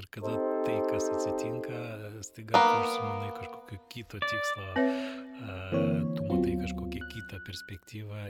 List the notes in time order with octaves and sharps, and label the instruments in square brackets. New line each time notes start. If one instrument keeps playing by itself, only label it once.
[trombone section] C4 D#4 G4 A4 C5
[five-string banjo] A#3 B3
[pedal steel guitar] D5
[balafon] C4 B4 C#5 E5
[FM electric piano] D3 E3 A#3 C4 C#5
D2 F#3 B3 C4 F4
F#6